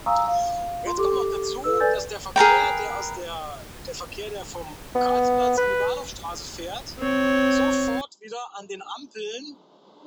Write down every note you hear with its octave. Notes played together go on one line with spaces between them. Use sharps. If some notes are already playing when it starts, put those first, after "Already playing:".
F5 G#5 A#5 C#6 D#6 E6
F5
F4 C6
G4 A4 D6
A4 B4 E6
A4 B4 D5 G#5 G6 A6
G#4 A#4 B4 G5
B3
B4
C4 C#5